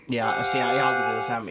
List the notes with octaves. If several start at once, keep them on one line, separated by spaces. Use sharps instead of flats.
G4 C5 F5 F#5 G#5